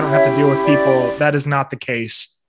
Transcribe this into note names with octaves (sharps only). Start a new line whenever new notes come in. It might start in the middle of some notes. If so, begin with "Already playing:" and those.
Already playing: C#4 E4 G4
C#5 E5
D5
D5